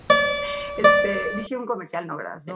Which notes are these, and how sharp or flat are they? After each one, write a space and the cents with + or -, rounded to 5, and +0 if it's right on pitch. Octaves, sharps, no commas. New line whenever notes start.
D5 -35
D5 -10